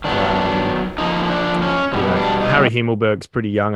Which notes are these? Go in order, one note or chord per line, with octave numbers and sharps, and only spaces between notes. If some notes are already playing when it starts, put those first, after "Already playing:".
D#3 F#3 B3 D4
D3 F3 A#3 D#4
D4
C#4
B2 G3 B3 C4
D4
D#4